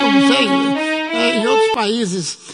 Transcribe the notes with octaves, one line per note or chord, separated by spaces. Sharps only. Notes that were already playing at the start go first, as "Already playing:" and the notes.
Already playing: C#4
C#4
D#4
E4
A4